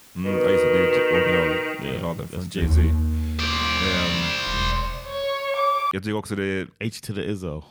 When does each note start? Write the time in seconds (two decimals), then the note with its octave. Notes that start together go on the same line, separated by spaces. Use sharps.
0.25 B2 D#3
2.61 D#2
3.40 C5 D5
4.46 E1
5.07 C#5
5.56 D6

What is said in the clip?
Mm, ja, just det, det är Yeah, originalraden från that's Jay-Z. Jay-Z. Jag tycker också det är, H to the Izzo.